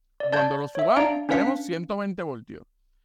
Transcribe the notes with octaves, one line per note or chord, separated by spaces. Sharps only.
D5
D5 A5 G6 G#6
C#5 E5
D4 D5 F5 A#5 C#7 D7
C#4 D4 B4 F5 B6 C#7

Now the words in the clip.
Cuando lo subamos, tenemos 120 voltios.